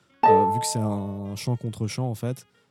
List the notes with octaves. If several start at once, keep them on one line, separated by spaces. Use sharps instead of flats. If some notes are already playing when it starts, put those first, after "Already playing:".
A4 D#5 A5